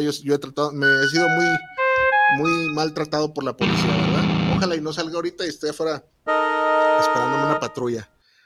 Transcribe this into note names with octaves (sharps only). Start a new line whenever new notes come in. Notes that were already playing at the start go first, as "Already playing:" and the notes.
F#6
F#5
C5
G#5
D#6
E2 G3
D#4 A4 A#4 D#5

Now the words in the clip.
Yo, he tratado, me he sido muy, muy maltratado por la policía, ¿verdad? Ojalá y no salga ahorita y esté afuera esperándome una patrulla.